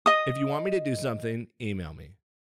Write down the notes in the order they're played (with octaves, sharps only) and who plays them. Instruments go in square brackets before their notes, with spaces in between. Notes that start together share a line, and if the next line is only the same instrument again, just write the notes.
[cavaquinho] D#5 D#6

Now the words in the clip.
If you want me to do something, email me.